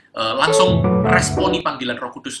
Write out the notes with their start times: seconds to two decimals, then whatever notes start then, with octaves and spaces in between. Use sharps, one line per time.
0.47 A4 C#5
0.68 F2 A2 C3 E3
0.84 F#2 A#2 F#3 A3 B4 D6
1.02 D#2 B2 A3 E5 F#5
1.18 D2 G2
1.37 D4 D#4 F4 F#4 B4